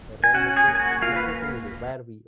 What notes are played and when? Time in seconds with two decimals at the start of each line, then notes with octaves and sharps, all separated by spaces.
0.24 G#5
0.34 C#4 F#4 F#5
0.56 G#4 G#5
0.68 A#3
0.75 G#5
0.79 F#4 F#5
1.02 A#3 F4 F5
1.16 B4